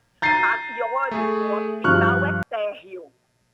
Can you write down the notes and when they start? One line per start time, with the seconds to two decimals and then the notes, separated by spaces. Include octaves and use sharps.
0.22 A#5 G6 A6 C7 D#7
1.11 A3 G#4
1.84 G2 F3 C#6 F6 F#6